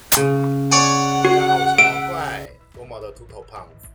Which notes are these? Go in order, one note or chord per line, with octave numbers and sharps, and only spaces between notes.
C#3
C#5 D5 F#5 G#5
F#4
E5 D7